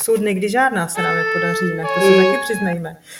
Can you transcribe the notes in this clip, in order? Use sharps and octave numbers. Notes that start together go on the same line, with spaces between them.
A4
C#5 G#5